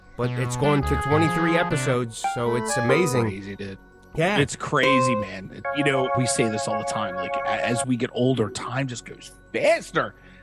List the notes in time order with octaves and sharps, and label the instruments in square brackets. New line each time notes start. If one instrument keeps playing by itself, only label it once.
[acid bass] B2
[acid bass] G3 [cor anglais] D4
[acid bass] D2 [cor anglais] G#4
[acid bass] G#2
F3
[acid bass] C3 [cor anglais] D4
[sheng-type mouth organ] F5 [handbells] G5
[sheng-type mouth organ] A3 B5
D5 G#5
[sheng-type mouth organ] B3 D#6 [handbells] G4 A#4 C6
[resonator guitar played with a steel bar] C5
[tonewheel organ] C#5 F5 G#5 C#6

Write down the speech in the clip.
but it's gone to 23 episodes, so it's amazing. Crazy, dude. Yeah. It's crazy, man. You know, we say this all the time. Like as we get older, time just goes faster.